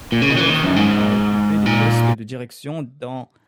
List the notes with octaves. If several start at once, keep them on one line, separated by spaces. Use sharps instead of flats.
A#2
C#3
D#3
F#3
E3
D#3
F#2
G#2
A#2